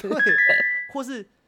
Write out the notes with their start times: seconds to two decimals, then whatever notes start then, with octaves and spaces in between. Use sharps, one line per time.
0.19 G#6
0.29 A6
0.38 B6